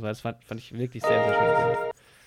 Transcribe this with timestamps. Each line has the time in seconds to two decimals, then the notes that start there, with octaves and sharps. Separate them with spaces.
1.04 G#4 A#4 D#5 F5